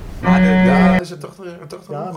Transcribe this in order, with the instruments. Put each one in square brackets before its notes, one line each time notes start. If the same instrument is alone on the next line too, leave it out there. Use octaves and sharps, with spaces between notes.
[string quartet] F#3